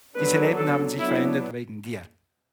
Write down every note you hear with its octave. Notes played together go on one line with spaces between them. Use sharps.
D3 F#3 B3 D4 B4
A4
F#3 B3 D4 E4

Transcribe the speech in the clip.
Diese Leben haben sich verändert wegen dir.